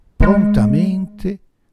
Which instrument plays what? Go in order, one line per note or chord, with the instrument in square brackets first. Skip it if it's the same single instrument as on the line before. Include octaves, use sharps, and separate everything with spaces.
[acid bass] G#3